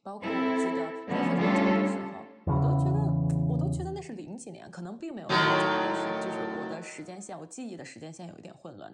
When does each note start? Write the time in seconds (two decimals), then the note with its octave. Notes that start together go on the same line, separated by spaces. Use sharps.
0.21 C4 E4 A4
1.07 D3 F3 F#3 A3 B3 C#4
1.40 G3 A3 C#4 D4 F4 A4
2.47 E2 C#3 E3
5.29 A2 D#3 F#3